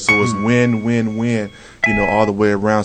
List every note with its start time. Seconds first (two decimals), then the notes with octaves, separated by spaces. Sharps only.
0.09 C#6 C#7
1.84 E5 G#5